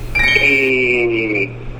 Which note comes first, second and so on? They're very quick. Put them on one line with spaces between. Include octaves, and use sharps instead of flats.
D7 A#6 C#7 G7